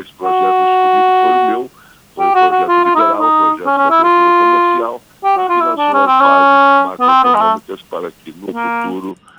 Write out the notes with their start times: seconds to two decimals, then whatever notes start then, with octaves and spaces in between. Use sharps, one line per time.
0.24 F#4
2.19 G4
2.35 F#4
2.52 F#4
2.68 F4
2.84 F4
2.95 D#4
3.00 E4
3.17 D#4
3.66 C#4
3.78 C#4
3.90 E4
4.03 F4
5.24 G4
5.37 F#4
5.49 F4
5.61 E4
5.78 D4
5.94 C#4
6.07 C4
6.20 C#4
7.00 B3
7.08 C4
7.24 B3
7.35 G#3
7.41 A3
8.54 A#3